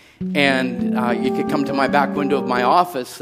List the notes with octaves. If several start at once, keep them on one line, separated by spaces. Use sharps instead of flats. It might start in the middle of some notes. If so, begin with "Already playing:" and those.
F#3
B3
A3
G4
G4
C#4
C#5
G3
G4
A#4
G4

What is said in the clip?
and uh, you could come to my back window of my office.